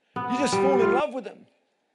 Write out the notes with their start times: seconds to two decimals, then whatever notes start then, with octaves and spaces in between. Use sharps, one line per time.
0.16 B3
0.52 G3
0.81 F4